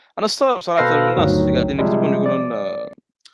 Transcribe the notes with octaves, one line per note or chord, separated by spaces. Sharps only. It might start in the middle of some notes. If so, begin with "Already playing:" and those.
B2 A4 B4 C5 F5 A#6
G1 D2 D#3 F#3
C3 F3 G3 G#3
D5